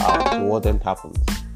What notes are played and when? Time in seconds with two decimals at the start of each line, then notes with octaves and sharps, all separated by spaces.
0.09 C4
0.14 E3
0.20 C4
0.26 C#4
0.32 A#3